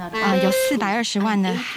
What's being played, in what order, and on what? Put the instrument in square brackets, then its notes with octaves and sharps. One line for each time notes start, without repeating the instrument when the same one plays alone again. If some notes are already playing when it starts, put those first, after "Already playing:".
[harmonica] A3
C4
C5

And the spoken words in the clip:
呃，有四百二十万的